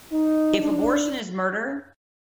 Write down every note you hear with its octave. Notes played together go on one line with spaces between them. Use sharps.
D#4
F2 C#3 E3 D4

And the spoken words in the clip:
If abortion is murder,